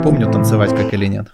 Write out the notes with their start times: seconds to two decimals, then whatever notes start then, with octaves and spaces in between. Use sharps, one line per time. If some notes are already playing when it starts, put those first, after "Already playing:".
Already playing: C3 E3
0.25 A2 C4
0.67 C4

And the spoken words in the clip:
Помню танцевать, как или нет.